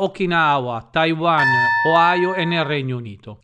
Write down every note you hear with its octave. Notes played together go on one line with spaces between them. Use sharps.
A#5 A6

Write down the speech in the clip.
Okinawa, Taiwan, Ohio e nel Regno Unito.